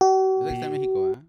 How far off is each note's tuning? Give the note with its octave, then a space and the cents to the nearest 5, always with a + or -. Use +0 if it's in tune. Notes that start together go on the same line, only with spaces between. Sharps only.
F#4 +45